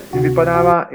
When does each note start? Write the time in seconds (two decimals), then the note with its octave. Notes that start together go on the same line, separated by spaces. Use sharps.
0.13 D2 C3 D#3 F#4
0.54 F#4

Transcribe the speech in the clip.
vypadává